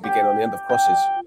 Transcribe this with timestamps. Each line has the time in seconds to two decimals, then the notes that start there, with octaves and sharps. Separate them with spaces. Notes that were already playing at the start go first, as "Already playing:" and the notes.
0.04 G4
0.69 G5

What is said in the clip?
begin on the end of crosses.